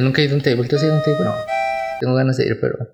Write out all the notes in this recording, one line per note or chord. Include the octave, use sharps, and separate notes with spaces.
D#5
E5 G5